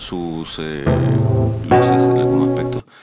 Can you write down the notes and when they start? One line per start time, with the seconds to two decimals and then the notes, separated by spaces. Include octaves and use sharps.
0.86 E2 A2 C3
1.71 B2 C#4